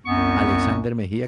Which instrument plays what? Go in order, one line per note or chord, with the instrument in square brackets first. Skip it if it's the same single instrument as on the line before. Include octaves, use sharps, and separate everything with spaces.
[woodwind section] C2 F#2 B3 C4 C#6